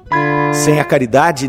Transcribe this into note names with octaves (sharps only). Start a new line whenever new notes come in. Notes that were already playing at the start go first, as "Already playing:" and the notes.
D3 F4 B5 G#6